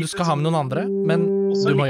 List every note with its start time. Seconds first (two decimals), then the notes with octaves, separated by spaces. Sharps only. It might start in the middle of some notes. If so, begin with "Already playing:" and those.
0.21 F3
0.68 G3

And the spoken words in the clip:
du skal ha med noen andre, men du må